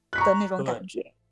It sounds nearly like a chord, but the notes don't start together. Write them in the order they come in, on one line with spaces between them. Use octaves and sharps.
F#6 B6 C#6 A#5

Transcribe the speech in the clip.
的那种感觉，